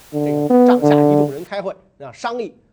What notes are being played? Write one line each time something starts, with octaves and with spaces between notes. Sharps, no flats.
D3
B3
D3